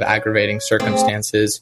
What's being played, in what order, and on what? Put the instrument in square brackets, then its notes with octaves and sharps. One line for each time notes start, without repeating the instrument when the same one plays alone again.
[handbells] C#5
[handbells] A3 G#4 [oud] C4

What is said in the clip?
aggravating circumstances,